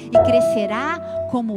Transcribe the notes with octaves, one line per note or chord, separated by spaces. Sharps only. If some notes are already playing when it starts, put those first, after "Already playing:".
E5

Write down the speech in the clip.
e crescerá como